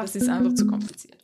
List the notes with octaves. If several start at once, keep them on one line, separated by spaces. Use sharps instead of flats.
B3
B3
G#3